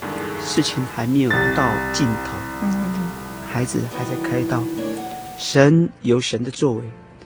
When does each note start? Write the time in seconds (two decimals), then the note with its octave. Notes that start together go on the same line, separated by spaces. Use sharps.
0.02 E2 G2 D3 D#3 G#3 D4
1.30 C2 A6
3.91 D#3 E3 F#3 B3 D4 D#4
4.76 D2 A#2 A3 A#3 D4 C#5
4.97 F#5